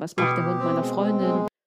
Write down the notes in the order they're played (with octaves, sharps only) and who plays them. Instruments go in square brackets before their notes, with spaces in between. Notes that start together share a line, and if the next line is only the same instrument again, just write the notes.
[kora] B2 [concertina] G4
[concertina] G4
C4
G#3
C4
G#3